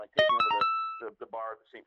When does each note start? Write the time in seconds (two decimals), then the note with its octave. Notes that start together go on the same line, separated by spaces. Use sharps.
0.19 D#5
0.29 C#6
0.40 E6
0.51 A#5
0.61 E6